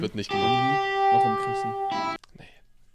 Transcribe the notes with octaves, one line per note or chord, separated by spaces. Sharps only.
G4
E4